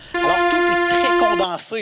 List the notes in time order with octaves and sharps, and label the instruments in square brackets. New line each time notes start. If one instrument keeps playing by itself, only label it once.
[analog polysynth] F4